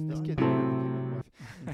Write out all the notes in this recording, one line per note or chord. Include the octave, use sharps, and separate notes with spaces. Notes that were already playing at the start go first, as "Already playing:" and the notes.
Already playing: D#3
A2 C3 F#3 C4 E4 A4